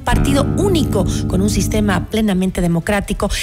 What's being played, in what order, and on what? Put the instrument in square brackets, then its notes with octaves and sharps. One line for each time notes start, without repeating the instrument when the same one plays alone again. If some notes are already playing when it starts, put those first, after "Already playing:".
[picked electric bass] G#1 D2